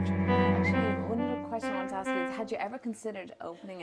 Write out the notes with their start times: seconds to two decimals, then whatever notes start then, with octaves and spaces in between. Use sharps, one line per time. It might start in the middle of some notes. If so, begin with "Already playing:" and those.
Already playing: F#2 E3 G3
0.28 B3
0.72 C4
1.17 D4
1.62 C4
2.05 C4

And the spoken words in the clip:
with you. Yeah. Actually, one other question I want to ask you is: Had you ever considered opening